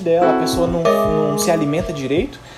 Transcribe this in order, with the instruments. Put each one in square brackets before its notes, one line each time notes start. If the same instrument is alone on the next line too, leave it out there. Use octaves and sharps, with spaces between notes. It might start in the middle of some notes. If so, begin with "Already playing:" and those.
[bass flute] C4 [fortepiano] E4 F#4 A4
[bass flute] G#3 [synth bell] A#4 E5 D6 [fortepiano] C#5 D#5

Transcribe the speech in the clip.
dela. A pessoa não, não se alimenta direito,